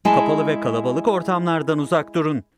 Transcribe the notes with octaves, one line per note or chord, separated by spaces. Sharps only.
G#3 E4 G#5 A5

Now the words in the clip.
Kapalı ve kalabalık ortamlardan uzak durun.